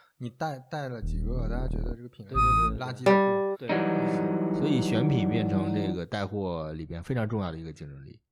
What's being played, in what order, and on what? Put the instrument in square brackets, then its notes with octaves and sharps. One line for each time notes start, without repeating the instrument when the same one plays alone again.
[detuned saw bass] D#1
[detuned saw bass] A1 [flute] D#6
[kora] G3
[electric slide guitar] E3 F#3 G3 D#4